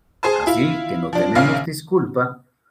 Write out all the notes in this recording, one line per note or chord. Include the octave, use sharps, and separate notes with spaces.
G#4 C5 G#5 A5
E4 F4
F3 D4
A#1 C#3 F5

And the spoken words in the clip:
así que no tenemos disculpa